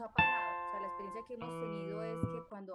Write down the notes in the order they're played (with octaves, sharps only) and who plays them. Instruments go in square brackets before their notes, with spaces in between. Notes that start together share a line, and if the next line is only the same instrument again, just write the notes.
[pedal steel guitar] F4 C5 C6 [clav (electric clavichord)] A5
[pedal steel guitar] E3